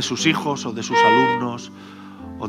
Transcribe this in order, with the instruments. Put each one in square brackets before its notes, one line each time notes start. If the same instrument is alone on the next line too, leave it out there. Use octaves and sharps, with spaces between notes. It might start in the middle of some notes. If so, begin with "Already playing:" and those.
[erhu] A#4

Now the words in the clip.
sus hijos o de sus alumnos o